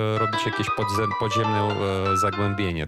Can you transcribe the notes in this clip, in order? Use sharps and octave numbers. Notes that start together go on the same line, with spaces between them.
E5
E4
G4
D#6
B5
D6
B5
D5
A4
F5
E6
F4